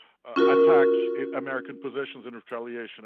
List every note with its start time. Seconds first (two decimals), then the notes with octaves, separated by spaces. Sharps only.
0.36 C#4 F4 F#4 A#4